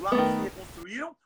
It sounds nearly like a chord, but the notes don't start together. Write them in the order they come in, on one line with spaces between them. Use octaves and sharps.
B3 A3 D#3